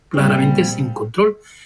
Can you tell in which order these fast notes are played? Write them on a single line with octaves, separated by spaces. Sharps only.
C4 G3 A#2